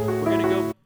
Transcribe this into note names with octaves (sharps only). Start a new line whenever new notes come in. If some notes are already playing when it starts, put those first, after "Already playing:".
Already playing: A2 G#4
F#4
E3 E4
F#4